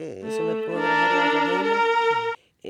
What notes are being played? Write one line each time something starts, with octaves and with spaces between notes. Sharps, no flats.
A3
D4 A#4
A#4